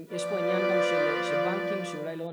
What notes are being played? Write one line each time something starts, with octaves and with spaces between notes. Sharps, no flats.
F3 B4 D5